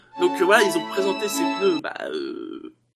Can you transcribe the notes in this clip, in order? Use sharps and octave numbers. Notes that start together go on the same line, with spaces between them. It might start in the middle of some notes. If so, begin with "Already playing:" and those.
C#4 F#4 A4 A5
A3 E4 A4 B5
A3 C#4 E4 E6
C#4 E4 A4